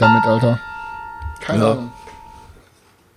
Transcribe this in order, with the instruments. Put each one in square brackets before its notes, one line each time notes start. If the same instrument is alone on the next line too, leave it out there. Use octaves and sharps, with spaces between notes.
[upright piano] A5 A#5 F6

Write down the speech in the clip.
damit, Alter. Keine Ja. Ahnung.